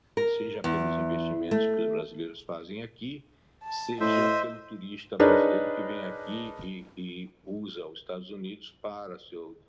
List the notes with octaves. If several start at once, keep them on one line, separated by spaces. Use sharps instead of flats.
A#4
E2
A3
A5
A2 C5 D#5 E5
D4 D#4 G#4 A#4 B4 C#5